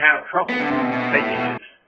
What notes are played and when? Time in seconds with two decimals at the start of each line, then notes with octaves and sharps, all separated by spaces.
0.49 B3
0.60 D3
0.70 C3
0.80 B2
0.92 B2
1.12 A2
1.34 B2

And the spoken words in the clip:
have trouble taking it